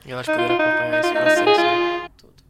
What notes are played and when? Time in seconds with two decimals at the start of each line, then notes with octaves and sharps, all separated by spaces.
0.28 D#4
0.38 F4
0.49 F4
0.59 D#4
0.92 D#4
1.03 F4
1.15 D#4
1.26 D#4
1.36 F4
1.46 G#4
1.58 F4